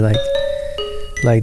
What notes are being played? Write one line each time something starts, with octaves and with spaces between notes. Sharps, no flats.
C#5
D5
G#4
B6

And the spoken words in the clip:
like like